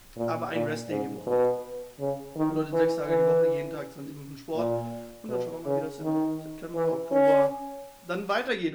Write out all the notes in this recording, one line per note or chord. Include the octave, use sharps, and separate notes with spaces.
A#2
A#2
G#2
B2
C#3
D#3
E3
E3
A#2
B2
C#3
D#3
E3
C#4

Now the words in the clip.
aber ein Rest-Day die Woche. Bedeutet sechs Tage die Woche, jeden Tag 20 Minuten Sport. Und dann schauen wir mal, wie das im September, Oktober dann weitergeht.